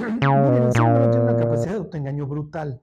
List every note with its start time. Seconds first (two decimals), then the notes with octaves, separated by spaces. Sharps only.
0.22 C#3
0.48 B2
0.75 A#2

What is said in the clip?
miren, el ser humano tiene una capacidad de autoengaño brutal.